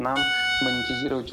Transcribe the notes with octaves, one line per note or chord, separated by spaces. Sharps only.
F#5